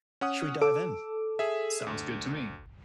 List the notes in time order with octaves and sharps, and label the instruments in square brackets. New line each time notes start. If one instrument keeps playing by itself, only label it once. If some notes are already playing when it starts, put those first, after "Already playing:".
[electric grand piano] C#4 F#5 D#6
[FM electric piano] A4 [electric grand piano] D6 E6 D7
[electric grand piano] G#4 E5
D2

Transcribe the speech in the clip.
should we dive in? Sounds good to me.